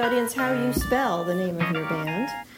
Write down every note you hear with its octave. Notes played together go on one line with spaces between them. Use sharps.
A#4 C5 B5 F#6
C#3 F4 A4 D#5 F6
D5
E3 F3 C#4 C#5 D#5
G4 A#4 C#5 D5 F5
F5 G#5 A#5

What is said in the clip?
audience how you spell the name of your band,